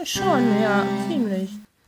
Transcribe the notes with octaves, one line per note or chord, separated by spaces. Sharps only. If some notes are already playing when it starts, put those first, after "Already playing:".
C3 G3 G#3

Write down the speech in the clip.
Schon, ja, ziemlich.